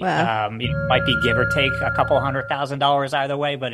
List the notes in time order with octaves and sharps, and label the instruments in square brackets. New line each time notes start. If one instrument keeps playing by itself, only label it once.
[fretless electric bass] A1 D2 [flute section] C#5 F6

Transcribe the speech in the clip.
Wow. Um, it might be give or take a couple hundred thousand dollars either way, but